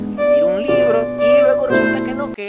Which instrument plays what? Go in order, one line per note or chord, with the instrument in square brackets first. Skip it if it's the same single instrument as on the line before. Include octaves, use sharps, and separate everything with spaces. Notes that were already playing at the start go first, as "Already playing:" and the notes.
Already playing: [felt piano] G#2 G#3 B3 D4
[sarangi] D5
[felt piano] B2 B3 F4 G#4 [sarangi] D5
[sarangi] D5
[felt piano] B2 A3 E4 [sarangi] C5